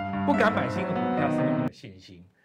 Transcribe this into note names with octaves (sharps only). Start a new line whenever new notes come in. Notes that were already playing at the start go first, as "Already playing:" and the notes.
Already playing: G2 F5
G2
G#2 E5
C4
F#3
B3
D#3 D#5
C3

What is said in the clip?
不敢买新的股票，是因为没有信心。